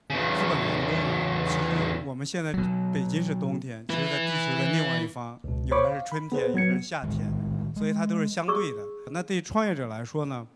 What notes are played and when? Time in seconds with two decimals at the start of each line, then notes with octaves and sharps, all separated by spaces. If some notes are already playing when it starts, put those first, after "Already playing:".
0.10 E2 C#3
2.54 B2 F#3
3.90 E4 B4
5.44 C#2 B2
5.71 C5 C#5 B5 C#6 D6
5.85 F5
6.12 B5
6.32 B3 G#4 B4 C5
6.54 F#3 B3 G#6 C#7
7.04 A2 D#3 G#3
7.76 G#3
8.48 G#4 D5 C#6 E6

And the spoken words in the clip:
资本寒冬啊，其实我们现在北京是冬天，其实在地球的另外一方，有的是春天，有的是夏天，所以它都是相对的。那对创业者来说呢，